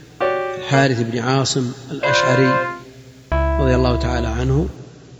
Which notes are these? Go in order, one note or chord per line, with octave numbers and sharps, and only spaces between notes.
F#4 G4 C#5 D5
A#3
F4 C5 D5 B5 F#6
C#2 E4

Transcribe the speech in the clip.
الحارث بن عاصم الأشعري رضي الله تعالى عنه